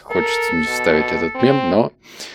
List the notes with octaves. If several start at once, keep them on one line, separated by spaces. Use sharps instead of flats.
A4 A#4
B2
C4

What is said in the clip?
Хочется мне вставить этот мем, но